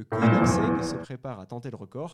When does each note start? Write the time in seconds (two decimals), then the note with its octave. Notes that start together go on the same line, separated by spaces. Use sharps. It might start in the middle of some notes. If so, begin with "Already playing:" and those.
0.12 A2
0.22 A#2
0.32 F3
0.42 E2